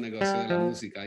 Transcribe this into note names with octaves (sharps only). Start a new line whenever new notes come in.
G3
F3